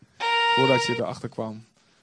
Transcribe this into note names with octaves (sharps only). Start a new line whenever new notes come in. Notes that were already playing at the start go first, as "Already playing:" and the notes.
A#4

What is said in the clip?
Voordat je erachter kwam